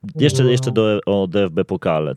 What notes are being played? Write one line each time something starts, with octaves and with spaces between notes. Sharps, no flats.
D#3
B2
G2
C3